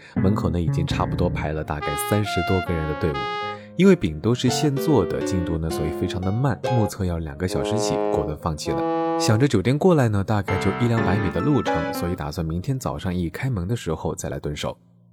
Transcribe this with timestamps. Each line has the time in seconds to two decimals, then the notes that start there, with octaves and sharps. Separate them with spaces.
0.16 B2 G#3 B3
0.67 C#3
0.91 A#1 D#2 D3 C4
1.82 G#4
2.26 F5
2.66 C#4
3.14 G#4
4.46 C#3 A#3 A4 F5 F#5
4.76 A3 G4 B4
5.21 D4 F#4 C5 C#5
5.70 G#3 F4 F#5
6.23 F#5
6.63 G#4 C5 C#5 E5 F#5 G#5
7.50 G#2
8.67 E3
10.48 C2 A4 C7
10.97 C#3 G3 A3 F4 A6
11.35 A3 E6
11.66 C#4 B4 D5 G#5
11.95 C4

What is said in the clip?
门口呢已经差不多排了大概三十多个人的队伍。因为饼都是现做的，进度呢所以非常的慢，目测要两个小时起，果断放弃了。想着酒店过来呢大概就一两百米的路程，所以打算明天早上一开门的时候再来蹲守。